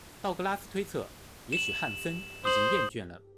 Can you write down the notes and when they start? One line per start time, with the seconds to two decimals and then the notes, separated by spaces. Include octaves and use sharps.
1.53 E7 F#7
2.45 C5 D#6 F#7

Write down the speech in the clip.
道格拉斯推测，也许汉森已经厌倦了